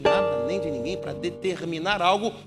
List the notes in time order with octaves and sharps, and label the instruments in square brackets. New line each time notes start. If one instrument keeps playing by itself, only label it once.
[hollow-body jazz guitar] G#4 D5 [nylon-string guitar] A#4 A5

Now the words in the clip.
nada nem de ninguém para determinar algo